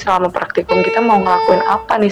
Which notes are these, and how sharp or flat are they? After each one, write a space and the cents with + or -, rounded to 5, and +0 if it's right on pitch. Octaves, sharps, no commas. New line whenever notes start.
A4 +45
A4 +25